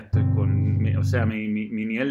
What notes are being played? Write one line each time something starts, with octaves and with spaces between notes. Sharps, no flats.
G2 B2 D3 C4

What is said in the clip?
estoy con. O sea, mi, nivel